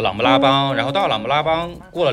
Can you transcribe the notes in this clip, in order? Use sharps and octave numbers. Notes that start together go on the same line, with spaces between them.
C#4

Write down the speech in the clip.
朗布拉邦，然后到朗布拉邦过了。